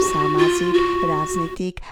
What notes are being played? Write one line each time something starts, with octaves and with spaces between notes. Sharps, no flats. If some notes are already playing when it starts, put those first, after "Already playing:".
Already playing: F#4
F4
F#4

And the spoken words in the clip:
सामाजिक राजनैतिक